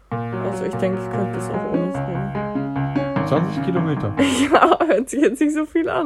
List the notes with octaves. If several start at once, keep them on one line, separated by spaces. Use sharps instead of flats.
A#2
F#3
F#3
A#2
F#3
A#2
F#3
G#3
C#4
C#2
C#2
G#3
C#3
C#2
C#4
G#1
G#1
C#3
G#1
G#1
F#2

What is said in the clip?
also ich denke, ich könnte das auch ohne Training. 20 Kilometer, ja, hört sich jetzt nicht so viel an.